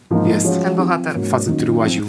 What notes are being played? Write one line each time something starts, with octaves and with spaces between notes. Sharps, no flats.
G#2 F3 A#3 D#4
F3 G#3 C#4 F#4
F3 C4 F4
G#2 F#3 A#3 C#4
F#2 D#3 F#3 A#3 D#4
F3 C4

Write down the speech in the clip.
Jest. Ten bohater. Facet, który łaził.